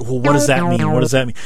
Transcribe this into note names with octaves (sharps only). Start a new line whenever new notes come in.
D4
F3
D#3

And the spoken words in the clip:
Well, what does that mean? What does that mean?